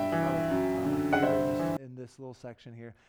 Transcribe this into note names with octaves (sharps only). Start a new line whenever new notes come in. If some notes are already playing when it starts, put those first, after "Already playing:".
Already playing: G2 E5 G5
E3
F#2
D3
F#5
G2 C5 E5
E3